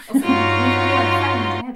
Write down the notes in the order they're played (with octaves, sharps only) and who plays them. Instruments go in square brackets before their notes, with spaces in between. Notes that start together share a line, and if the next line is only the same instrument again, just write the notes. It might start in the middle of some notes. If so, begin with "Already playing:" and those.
[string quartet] G2 C#4 D#4 F4 F#4